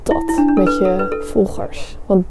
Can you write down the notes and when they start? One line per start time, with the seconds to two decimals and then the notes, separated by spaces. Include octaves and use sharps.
0.11 E4
0.29 E4
0.38 D4
0.48 D4
0.57 A4
0.67 B4
0.85 A4
0.99 B4
1.12 A4